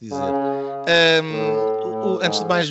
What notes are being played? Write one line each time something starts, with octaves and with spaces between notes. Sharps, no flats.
C#3
A2
A2
G#2